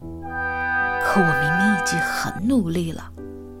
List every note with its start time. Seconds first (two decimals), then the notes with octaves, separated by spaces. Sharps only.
0.24 B3 G5